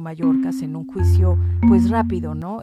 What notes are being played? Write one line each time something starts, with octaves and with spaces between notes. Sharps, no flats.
C4
F2
A#3